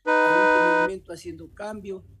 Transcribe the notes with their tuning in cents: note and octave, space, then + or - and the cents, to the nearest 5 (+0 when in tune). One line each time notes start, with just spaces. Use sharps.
D#4 +0 B4 +5